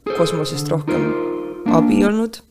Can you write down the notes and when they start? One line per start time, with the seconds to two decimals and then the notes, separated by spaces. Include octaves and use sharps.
0.07 G#4 A4 C5
0.55 D3
0.88 D#4 F4 A#4 C5
1.66 A#3 D4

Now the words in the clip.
kosmosest rohkem abi olnud